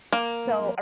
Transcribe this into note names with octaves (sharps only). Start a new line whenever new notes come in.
A#3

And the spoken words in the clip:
So mm-hmm.